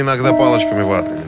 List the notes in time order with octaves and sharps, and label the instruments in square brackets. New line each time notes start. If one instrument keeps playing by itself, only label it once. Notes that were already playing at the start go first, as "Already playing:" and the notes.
[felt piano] D#4 [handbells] E5